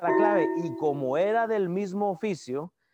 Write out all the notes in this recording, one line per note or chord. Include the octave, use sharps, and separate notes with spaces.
E4 F#4 E5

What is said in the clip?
la clave, y como era del mismo oficio,